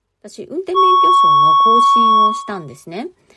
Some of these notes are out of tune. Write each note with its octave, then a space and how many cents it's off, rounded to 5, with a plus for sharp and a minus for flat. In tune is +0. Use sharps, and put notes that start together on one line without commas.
C#6 +0